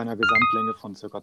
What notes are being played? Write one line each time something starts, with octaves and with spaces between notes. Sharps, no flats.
F6
D#6
C7
D#6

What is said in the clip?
einer Gesamtlänge von ca.